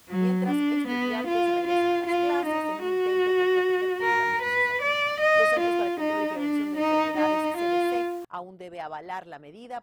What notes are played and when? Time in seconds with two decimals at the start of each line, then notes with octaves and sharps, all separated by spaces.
0.09 F#3
0.48 D4
0.87 B3
1.27 F4
1.67 F4
2.06 F4
2.46 D#4
2.84 F#4
4.02 A#4
4.42 B4
4.82 D5
5.21 D#5
5.60 F4
6.00 D#4
6.39 D4
6.77 D#4
7.17 D#4
7.57 F4